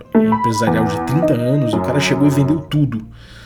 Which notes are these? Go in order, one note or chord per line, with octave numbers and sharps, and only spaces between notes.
A3
B5
E2
D#4
F#2